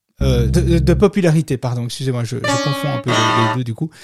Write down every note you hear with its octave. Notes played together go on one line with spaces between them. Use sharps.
C2
C#4 D5
A2 G3 D#4